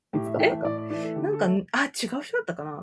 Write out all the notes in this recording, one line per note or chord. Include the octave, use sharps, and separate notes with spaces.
A2 G4
E5
E3 A3 G5
E5
A2 D5
D5
E3 A3 D5
A4
D3 G4
A4
A3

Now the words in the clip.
いつだったか。なんか、あ、違う人だったかな？